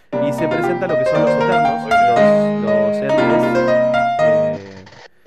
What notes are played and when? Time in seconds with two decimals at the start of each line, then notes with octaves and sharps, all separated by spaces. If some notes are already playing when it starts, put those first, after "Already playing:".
0.13 C3 G3 A#3 D4
0.38 D#4
0.51 F4
0.64 G4
0.89 D#5
1.06 C5
1.15 D#3 A#3 D5
1.27 C5
1.41 A#4
1.52 F5
1.65 G5
1.91 F5
2.16 D#3 G#3 D#5
2.67 D#5
3.09 D#4
3.17 C3 G3 A#3 F4
3.30 D#4
3.43 F4
3.55 C5
3.68 D#5
3.94 F5
4.19 D#3 A#3 D#5